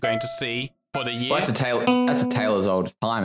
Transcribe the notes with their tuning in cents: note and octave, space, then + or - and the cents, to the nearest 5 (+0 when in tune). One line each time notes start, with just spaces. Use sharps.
E5 +25
F5 -25
B3 +10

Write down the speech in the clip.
going to see for the year. Well, that's a tale. That's a tale as old as time.